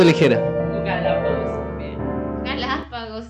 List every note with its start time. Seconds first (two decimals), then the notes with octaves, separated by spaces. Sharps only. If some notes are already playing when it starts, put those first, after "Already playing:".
Already playing: F2 E3 A#3 D4 A#4
0.12 C5
0.35 D5
0.58 F2 E3 A#3 D4 E5
0.94 E5
1.04 D5
1.13 C5
1.21 A#4
1.29 D2 D3 G3 C4 A4
1.99 D2 D3 G3 C4